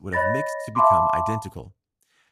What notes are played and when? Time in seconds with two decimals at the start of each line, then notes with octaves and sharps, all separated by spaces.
0.13 C#5 D#5 B5 A6 A#6
0.75 E5 F5 A5 B5 C6 D6